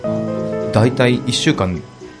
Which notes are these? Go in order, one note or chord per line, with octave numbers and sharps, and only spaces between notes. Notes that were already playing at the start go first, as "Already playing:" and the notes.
A2 E3 A3 D#5
C5
A4
C#3 G#3 C4 D#4
F#3 C#4 E4